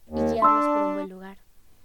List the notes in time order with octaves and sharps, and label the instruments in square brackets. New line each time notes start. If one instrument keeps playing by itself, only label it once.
[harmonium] D#2
[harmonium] D4 [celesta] C6 E6